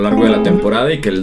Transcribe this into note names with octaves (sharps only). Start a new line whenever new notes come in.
C4
E4
A3
G#4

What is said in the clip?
largo de la temporada y que el